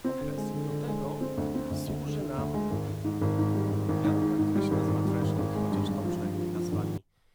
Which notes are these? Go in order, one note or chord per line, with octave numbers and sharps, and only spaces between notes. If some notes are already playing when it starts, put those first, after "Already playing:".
C4
D3
G#3
D3
D3
G#3
D3
C4
D2
C4
D2
D2
D3
D3
D2
G#3
G#1
G#1
G#2
G#1
G#2
G3
G#1
G#1
G#2
G#2
G#2
G3
G#1
G#1
G3
G#1
G#1
G#3
G2
G2
F3
G2
F3
F3
G#1